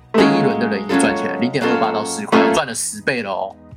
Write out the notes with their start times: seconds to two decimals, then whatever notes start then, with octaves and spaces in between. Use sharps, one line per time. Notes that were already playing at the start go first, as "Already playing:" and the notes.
0.14 A3
0.18 F#3 G#3 A#3 C#4 F4 A4
0.89 F#3 A#3 C#4 F4 A4
1.61 F#3 A#3 C#4 F4 A4
2.32 F#3 A3 A#3 C#4 F4 A4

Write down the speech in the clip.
第一轮的人已经赚钱了，零点二八到四块，赚了十倍了哦。